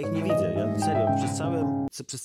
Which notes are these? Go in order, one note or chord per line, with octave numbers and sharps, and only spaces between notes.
G#2 C#5
E3
D#5
G3
G#2 E5
G#2
G5
G#2 E5
C#3 G5
C#3
C#3
C#3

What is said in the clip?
ich nie widzę. Ja, Serio, przez, całe, przez